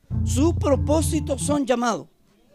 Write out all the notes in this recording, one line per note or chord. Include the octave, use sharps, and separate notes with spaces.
A#1 F2 A#2 A3
F1 C2 A#2 D3
E2 D3
G2 E3